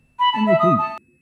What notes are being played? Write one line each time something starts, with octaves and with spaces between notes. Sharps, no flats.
B5
A5
E5
D#6
A5